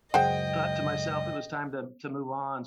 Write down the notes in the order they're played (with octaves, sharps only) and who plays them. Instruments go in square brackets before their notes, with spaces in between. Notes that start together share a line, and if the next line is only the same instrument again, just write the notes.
[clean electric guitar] C#2 F#2 [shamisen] G#4 C5 F#5 [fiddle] D#5 [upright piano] G5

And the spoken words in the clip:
thought to myself it was time to to move on.